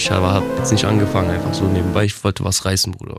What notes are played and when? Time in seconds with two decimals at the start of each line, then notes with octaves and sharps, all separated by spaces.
0.05 E3 C5
0.22 C3
0.40 A3 B4
0.50 C5
0.58 C2 B4
0.75 C3 G4
0.93 C2
0.98 D#4
1.09 A3
1.22 E3 D4
1.44 E3
1.62 A3
1.79 A3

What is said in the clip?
Ich habe jetzt nicht angefangen, einfach so nebenbei. Ich wollte was reißen, Bruder.